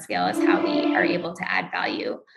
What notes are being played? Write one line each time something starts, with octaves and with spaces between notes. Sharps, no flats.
D4 E4 F4